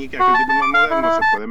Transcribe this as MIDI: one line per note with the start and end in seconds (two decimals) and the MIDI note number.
0.20 0.34 66
0.34 0.43 81
0.49 0.60 81
0.62 0.70 86
0.74 0.85 77
0.91 1.00 64
1.02 1.18 64
1.22 1.34 81